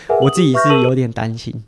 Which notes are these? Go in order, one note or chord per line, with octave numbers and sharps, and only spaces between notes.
G#4 A#4 B4 E5 F#5 G#5
D#6 F#7
G4
B4 E5 C#6 F6 G6 A#6
G#4 A#4 A5 E6 D#7 F#7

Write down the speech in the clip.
我自己是有点担心。